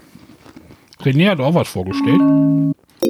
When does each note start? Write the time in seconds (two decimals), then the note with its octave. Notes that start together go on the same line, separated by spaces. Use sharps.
1.91 C#4
2.01 A3
2.10 C#4
2.20 D#3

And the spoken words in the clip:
René hat auch was vorgestellt.